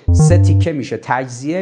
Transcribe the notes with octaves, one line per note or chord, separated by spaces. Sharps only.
F2
D#3
G2